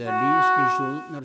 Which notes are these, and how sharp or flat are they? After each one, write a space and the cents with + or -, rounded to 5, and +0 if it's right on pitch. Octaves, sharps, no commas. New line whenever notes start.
F#4 +0